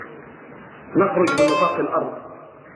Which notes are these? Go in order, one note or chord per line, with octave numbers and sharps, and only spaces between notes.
C#4
D4
C5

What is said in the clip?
نخرج من نطاق الأرض